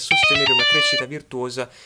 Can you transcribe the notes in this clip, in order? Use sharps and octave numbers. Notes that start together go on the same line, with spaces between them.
G5
D#5
E5
A#5
D5